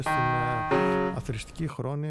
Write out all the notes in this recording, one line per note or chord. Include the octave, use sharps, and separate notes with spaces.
D#3
C#3 F#3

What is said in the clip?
στην ε, αθρηστική χρόνια